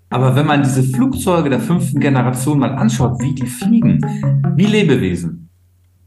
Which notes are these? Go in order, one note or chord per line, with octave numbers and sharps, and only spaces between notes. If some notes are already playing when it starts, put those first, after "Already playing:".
G#3
E3
G#3
C3
G#3
F2
F3
A3
C3
A3
A3
C3
C3
C3
F2
B3
B3
G3
D3
G#3
C#3
F3
F3